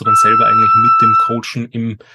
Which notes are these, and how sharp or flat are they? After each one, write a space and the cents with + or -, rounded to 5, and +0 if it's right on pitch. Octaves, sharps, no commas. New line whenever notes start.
E6 +10